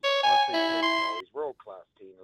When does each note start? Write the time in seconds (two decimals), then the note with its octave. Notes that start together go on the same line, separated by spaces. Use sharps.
0.04 C#5
0.23 G#5
0.54 E4
0.83 C6